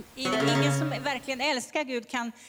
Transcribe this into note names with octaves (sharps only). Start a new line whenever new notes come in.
F#3
A3
C#3
A#3
C#3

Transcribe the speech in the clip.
ingen som verkligen älskar Gud kan,